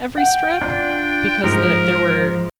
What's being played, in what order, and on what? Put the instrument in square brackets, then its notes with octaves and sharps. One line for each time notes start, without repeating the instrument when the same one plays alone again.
[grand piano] F#5 [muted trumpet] G5
[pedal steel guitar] D4 F4
[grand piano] G#2 [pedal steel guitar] F3 [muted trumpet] A#4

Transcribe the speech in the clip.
every strip because the there were